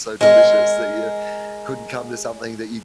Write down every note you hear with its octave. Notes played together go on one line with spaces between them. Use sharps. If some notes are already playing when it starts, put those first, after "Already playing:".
G#3 A#4